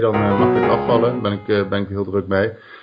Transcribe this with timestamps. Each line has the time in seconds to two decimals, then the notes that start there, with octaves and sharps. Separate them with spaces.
0.13 C#2 A#4
0.30 B4
0.38 B2 F#3
0.55 A#4
0.63 C#2 G#4
0.88 B2 F#3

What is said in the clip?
Dan makkelijk afvallen. Ben ik, ben ik heel druk mee.